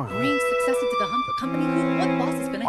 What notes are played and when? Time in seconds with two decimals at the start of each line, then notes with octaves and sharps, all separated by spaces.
0.10 B4 E5
0.76 D6
1.43 E3 C4 C#4